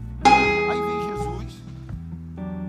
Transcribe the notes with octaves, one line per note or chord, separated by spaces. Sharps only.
G#4